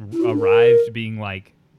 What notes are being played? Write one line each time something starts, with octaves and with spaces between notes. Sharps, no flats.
E4
F#4
D4
A#4